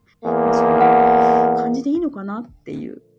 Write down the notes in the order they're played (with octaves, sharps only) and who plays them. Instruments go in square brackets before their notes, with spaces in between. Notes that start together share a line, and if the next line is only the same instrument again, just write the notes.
[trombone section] E2 A#3
[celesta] F#5